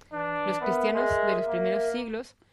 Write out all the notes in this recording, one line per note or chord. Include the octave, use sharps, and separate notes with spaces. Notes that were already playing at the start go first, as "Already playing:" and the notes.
E3 D4
B3 A#4 E5
G#3
A#3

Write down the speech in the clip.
Los cristianos de los primeros siglos